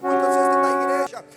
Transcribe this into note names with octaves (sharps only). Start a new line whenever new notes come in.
C#4 F#4